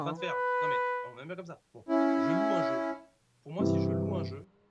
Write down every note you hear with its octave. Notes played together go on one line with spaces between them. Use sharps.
B4
C#4 E4
G2 C3 E3 E4